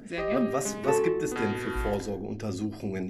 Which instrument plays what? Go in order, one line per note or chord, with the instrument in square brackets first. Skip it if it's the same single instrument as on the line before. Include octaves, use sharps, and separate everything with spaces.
[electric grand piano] G4 C5 D#5
G#3
[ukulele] F#4 A4
[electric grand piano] B2 B3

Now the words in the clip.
sehr gerne. Was, was gibt es denn für Vorsorgeuntersuchungen